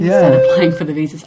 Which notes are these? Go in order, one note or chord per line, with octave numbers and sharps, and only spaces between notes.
C5